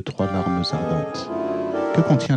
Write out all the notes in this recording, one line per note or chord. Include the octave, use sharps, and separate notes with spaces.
G4 D5 F5 G5
B3 C#4 G#4 A4 D#5 G#5
F#2 C4 E4 G#4 G#5
F#2 D3 A3 E4 F4
D4 E4 G4 A4 A#4 D5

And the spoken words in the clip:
trois larmes ardentes. Que contient